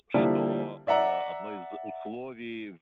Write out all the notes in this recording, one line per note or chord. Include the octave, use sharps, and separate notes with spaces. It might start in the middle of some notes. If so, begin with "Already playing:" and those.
D3 F3 G3 A#3 D4 E4
D5 E5 F#5 A#5